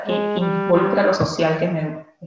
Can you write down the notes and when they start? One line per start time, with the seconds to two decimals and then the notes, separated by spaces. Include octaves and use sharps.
0.07 G#3
0.40 G3
0.72 G3